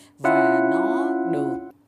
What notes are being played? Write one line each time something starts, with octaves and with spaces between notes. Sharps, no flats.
C#4 E4 F4 E5 F#5